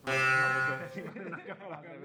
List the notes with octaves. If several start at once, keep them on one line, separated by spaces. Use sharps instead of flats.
C3